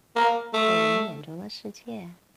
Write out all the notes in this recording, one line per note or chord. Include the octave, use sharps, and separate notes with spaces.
A#3
A3